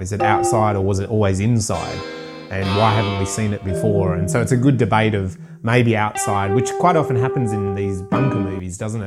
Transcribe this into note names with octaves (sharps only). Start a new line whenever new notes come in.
F4 C5 G5
D#2 C4
G2 F3
D#3 E3 F4 G4 D5 D#5
G4
G3 D4 D#5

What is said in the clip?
Is it outside or was it always inside? And why haven't we seen it before? And so it's a good debate of maybe outside, which quite often happens in these bunker movies, doesn't it?